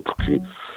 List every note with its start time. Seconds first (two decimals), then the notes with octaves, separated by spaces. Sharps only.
0.19 F#3